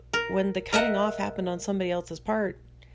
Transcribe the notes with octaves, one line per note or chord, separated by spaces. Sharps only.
A#4
A#4 D#5 E5 F#5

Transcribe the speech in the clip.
when the cutting off happened on somebody else's part